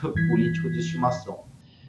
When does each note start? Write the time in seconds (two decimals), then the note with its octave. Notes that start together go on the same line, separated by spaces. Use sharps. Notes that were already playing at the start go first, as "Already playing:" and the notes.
0.15 G2 E3 G#6 B6